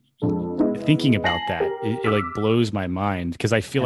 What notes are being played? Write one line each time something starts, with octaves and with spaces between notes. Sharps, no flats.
F2 G#3 D4 A4
G#3 B3 E4 D#5
G#5 A5 A#6 C7 F#7
G4 A#4
D6 E6 F6 B6